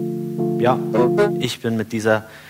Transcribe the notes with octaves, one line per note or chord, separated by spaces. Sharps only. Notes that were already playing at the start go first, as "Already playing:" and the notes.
Already playing: D3 F3 A3 F4
D3 F3 A3 F4
A2
B2 D3 F3 A3 F4
G#3